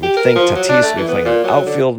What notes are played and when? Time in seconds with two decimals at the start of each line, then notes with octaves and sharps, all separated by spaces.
0.03 G4
0.17 A#4
0.36 F3
0.55 F#3
0.69 D4
0.83 A3
0.97 E3
1.08 B3
1.25 A#2
1.44 F#3
1.66 D3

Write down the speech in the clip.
would think Tatis would be playing in the outfield